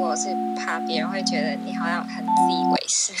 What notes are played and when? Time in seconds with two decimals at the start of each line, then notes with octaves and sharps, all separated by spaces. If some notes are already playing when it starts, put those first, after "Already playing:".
Already playing: A3 C#4 F4 F#5
0.92 F#3 A3 C4
2.28 A5
2.37 F#3 C4 F4 F#5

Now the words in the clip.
我是怕别人会觉得你好像很自以为是。